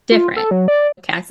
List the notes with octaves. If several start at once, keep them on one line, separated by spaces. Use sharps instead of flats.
F4
A4
F#3
D5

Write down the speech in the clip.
different. Cats